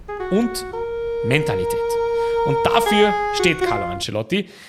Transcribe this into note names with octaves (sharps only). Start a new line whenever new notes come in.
G#4
F#4
A#4
G#4
F#4
F#4
F4